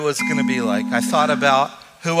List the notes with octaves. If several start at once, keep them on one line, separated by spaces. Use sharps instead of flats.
G#3 B3